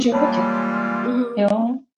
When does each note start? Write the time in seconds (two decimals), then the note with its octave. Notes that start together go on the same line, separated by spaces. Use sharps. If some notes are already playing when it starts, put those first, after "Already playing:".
0.12 E3 G3 G#3 A#3 F4 C#5 A5 B5
0.74 F6